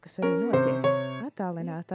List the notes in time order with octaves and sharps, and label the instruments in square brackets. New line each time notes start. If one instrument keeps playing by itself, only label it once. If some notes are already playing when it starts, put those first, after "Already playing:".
[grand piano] C#4 A#4
C3 C5
C3 C#5